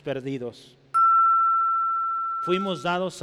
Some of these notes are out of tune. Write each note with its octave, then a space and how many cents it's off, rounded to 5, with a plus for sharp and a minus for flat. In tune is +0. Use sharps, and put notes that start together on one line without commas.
E6 +30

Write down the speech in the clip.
perdidos. Fuimos dados